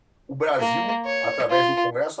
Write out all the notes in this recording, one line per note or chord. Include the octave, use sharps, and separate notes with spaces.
A#3
C#5
F4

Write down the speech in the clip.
o Brasil, através do Congresso